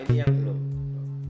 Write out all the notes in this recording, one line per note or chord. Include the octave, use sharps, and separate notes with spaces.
B2
C#3